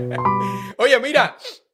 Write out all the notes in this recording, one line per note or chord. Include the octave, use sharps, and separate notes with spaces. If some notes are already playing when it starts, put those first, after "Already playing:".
Already playing: B2
C6
G3 B5 D6